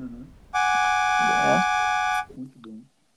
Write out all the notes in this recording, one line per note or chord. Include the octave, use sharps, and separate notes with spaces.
F#5 G#5 D6